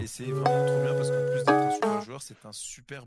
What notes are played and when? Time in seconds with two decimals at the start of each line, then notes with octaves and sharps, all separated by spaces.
0.22 C#3 G4
0.46 B4 F#5
1.47 D#4 G#4 D5 F#5
1.82 G#3 A3